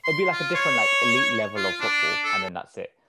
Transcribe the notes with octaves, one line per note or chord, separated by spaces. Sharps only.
C6
F4
C#5
F4
D4
A4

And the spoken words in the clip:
It'll be like a different like elite level of football, and then that's it.